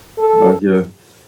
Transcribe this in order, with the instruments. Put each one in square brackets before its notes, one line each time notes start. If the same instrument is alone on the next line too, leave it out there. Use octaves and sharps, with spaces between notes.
[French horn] A4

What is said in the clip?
äh, hier